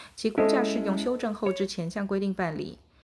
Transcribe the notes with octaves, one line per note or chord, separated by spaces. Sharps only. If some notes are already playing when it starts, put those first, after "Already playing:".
G#3 C#4 E4 A4 D#5 E5
C#5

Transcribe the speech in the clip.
其估价适用修正后之前项规定办理。